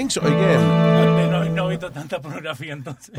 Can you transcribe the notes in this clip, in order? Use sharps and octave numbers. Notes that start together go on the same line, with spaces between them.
E3 A3 D5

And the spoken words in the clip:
think so. Again, De no, no he visto tanta pornografía entonces.